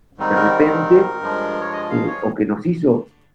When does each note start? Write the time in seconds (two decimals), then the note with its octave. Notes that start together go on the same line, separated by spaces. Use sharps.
0.18 G#2 D#3 G3 C4 D#4
0.36 A#4
0.52 A#4
1.21 G2 F3 G#3
1.61 C#5
1.72 D#5
1.90 F5
2.07 C#5